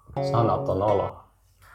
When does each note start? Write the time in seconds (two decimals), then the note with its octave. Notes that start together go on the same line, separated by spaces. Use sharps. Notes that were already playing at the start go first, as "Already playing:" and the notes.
0.16 C#3 F#3
0.88 A4 B4 E5